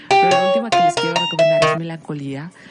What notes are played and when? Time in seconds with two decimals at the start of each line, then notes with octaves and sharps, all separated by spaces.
0.11 G4
0.31 C#5
0.72 F4
0.97 A#4
1.16 A#5
1.39 E5
1.62 D#3